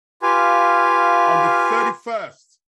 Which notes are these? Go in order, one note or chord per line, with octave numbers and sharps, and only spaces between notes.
F4 G4 B4 F5 G#5